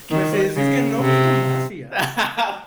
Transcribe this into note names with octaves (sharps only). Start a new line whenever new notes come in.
D#3
C#3
C3